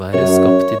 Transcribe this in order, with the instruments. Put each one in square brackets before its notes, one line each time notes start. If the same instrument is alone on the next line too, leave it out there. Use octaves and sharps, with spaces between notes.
[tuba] F#2 [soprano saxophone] C#5